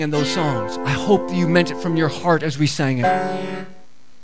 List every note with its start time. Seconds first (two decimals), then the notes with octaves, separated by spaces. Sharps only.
0.13 C4 F4 A4 B4 C5
3.03 D3 F#3 G3 C#5 F#5